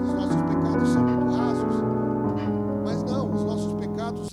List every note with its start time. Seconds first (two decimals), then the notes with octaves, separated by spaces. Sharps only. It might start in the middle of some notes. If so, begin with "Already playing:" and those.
Already playing: F#2 B3
0.09 D4
0.30 E3
0.52 F#2
0.74 B3
0.95 B2
1.17 D4
1.39 G#4
1.60 A3
1.81 B2
2.03 D4
2.24 G#2
2.46 G#3
2.68 C#4
2.90 E3
3.10 G#2
3.32 G#3